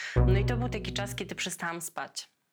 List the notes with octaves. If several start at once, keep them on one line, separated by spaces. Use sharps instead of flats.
A#1 B2